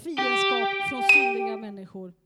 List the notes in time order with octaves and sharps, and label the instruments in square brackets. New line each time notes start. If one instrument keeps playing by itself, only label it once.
[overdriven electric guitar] G4
[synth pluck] D#7